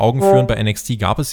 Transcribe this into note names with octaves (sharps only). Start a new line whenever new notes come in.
G3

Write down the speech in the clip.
Augen führen, bei NXT gab es